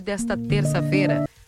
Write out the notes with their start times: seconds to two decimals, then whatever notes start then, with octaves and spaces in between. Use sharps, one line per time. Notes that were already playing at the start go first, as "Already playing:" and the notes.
0.19 A#3
0.35 A#2
0.50 D3
0.65 D#5
0.78 D4
0.94 D4
1.09 E5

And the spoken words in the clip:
desta terça-feira.